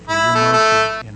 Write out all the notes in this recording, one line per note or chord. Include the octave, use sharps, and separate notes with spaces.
E4
A3
A3